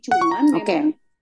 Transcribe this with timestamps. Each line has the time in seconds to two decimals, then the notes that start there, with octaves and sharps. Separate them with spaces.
0.11 F#5
0.21 C#6
0.31 A#5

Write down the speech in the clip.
Cuman Oke. memang